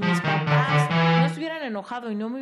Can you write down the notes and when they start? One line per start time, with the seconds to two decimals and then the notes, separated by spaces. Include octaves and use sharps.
0.02 F3
0.24 D#3
0.47 D3
0.69 D3
0.90 E3